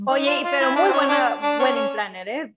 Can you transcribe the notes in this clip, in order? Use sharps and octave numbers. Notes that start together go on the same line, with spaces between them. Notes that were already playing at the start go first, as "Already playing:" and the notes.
D#4
F4
F4
E4
D4
C4
C#4
D4
D4
C#4
C#4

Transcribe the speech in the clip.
Oye, pero muy buena wedding planner, ¿eh?